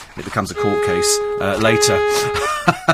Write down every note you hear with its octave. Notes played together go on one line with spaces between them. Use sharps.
G#4
G#4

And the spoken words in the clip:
it becomes a court case uh, later.